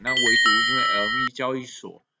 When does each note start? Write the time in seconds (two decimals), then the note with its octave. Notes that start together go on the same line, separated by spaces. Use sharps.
0.07 B6
0.17 G7
0.26 A#6
0.36 G7
0.46 E6